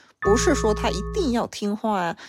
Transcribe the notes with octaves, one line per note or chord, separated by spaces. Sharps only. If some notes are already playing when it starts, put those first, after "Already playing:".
A#1 E3 G#4 C#6 D#6 A6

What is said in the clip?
不是说他一定要听话啊。